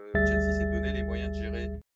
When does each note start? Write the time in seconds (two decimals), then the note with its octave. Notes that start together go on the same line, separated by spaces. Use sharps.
0.14 G#1 D2 G3 G#4 E5 A6